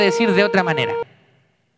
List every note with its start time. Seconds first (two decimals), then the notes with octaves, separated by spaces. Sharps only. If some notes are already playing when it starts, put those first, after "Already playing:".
Already playing: A#4
0.58 A#4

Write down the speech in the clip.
decir de otra manera